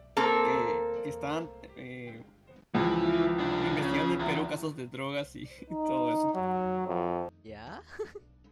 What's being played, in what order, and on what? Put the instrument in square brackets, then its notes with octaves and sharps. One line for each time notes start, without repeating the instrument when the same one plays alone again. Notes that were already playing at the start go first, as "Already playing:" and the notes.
[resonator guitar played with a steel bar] A#3 C4 A4 A#4
[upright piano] C#2 F3 [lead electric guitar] E3
[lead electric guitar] C2 D4
C#3
E2
[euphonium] D#4
F#3
F2